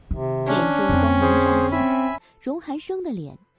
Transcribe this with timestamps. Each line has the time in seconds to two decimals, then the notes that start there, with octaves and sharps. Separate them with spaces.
0.11 C3 D#3
0.47 C#4 D4
0.89 F2 D3 C4
1.21 G#4 C5
1.72 C4 E5 G#5 B5